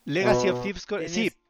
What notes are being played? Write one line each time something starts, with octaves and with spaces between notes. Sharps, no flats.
B2